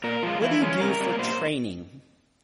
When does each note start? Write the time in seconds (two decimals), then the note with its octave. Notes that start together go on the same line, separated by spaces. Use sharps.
0.04 A#2 A#4
0.23 F3 G#3 F4
0.42 E3 E4
0.62 G#3 C#4
0.81 C3 A#4
1.00 G3 A#3
1.19 A#2 C5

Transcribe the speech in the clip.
what do you do for training?